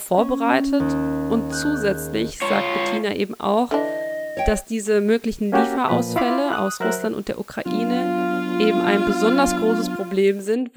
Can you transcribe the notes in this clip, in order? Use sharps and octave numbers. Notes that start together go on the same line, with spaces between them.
C#4
D#2
G#4 F#6 G6
F4 C#5
D3 E3 D4 D#5
C#5 G5
A#3 C#4 F#4 G4
A#2 F3 B4
E4 F4 F5 B5 C6 D6
D#6 F#6
F#3 A#4 C5 E5 F#6
F#3 B3 D4 F4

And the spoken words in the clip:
vorbereitet. Und zusätzlich sagt Bettina eben auch, dass diese möglichen Lieferausfälle aus Russland und der Ukraine eben ein besonders großes Problem sind,